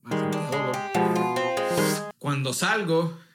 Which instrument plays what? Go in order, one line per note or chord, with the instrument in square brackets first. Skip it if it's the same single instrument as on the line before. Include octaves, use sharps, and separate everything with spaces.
[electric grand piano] D#3 G3 [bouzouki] G#3
[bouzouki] D4
G#3
G4
[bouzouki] B2 [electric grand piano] F3 G#3
[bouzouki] F4
C4
G#3
[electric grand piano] F3
[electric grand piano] D#3 G3 [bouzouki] G#3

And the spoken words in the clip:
sentía dolor. Cuando salgo,